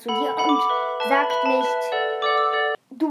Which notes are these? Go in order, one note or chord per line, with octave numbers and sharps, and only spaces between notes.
A4 F#5 B5
A4 F#5 B5
D6
B5
B4 E5
B4 E5 A5
B5
B4 E5 B5
A5
B4 E5
A4 D5 F#5
A4 D5 F#5 D6
E6
A4 D5 F#5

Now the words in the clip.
zu dir und sagt nicht, du